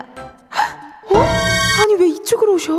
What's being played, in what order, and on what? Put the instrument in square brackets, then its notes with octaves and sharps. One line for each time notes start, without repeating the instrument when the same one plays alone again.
[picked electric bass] D1 A#1 [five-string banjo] E4 A#4 F5 [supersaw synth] C#6 G6 A#6